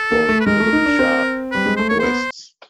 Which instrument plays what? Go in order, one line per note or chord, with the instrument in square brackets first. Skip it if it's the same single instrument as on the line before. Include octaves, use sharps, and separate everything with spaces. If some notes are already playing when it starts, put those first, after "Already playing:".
Already playing: [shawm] A4
[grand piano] A#3
A3
[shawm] B4
[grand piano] G#3 [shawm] A#4
[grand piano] A3
D#4
D4
C4
[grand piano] G3 [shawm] B4
[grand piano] G#3
[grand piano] A3 [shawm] C5
[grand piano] A#3 [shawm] C#5
[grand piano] B3 [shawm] C5